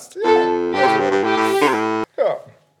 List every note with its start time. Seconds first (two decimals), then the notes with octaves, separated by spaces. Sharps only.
0.24 F2 A4
0.74 G2 G4
0.83 C3
0.87 A2
1.00 G2
1.11 G2
1.24 A2 G4
1.37 A2
1.62 D3
1.68 C3
1.73 A2